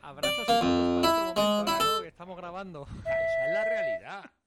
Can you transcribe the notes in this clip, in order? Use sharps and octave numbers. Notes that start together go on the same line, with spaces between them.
D5
A#3
F2
E4
G#3
E4
A4
E5